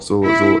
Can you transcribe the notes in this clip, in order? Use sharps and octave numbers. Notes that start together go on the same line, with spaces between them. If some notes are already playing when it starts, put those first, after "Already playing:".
E4